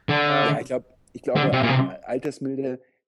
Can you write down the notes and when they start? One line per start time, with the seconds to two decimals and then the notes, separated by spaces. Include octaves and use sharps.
0.09 D3
1.36 D3
1.53 C3
1.63 A#2
1.69 C3